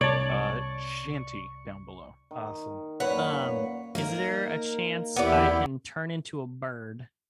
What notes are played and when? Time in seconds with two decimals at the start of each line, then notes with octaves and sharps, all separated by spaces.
0.01 C2 C#5 D5 A5 C#6
2.31 D#3
3.00 F#2 A#2 B4 C#5 F#5
3.95 A#3 D#4 A#4
5.16 E2 B3 E4 G4 D5